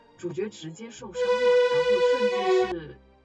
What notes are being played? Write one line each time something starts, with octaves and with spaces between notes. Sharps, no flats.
B4
F#4